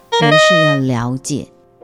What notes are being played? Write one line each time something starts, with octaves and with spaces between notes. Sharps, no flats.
A#4
A#3
D#5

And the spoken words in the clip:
而是要了解，